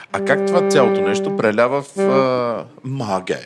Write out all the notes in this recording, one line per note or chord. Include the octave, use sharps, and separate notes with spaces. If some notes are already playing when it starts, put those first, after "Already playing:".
G3
G3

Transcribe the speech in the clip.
А как това цялото нещо прелява в?